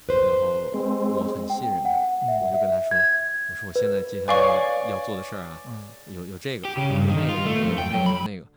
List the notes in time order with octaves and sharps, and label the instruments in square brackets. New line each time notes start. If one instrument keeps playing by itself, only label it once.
[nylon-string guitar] B4 C5
[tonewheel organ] G#3 C4
[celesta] G5
F#5
E5
E5
G#6
B4
[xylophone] B4 F5 C#6 [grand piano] C#5 D5 G#5
[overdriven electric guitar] G4
C#3
G2
D#3
F4
A3
F2
G5
F#3
B5